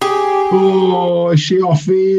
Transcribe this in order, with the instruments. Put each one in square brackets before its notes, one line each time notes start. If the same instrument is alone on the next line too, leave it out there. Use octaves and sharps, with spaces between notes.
[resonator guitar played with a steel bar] G4 [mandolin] G#4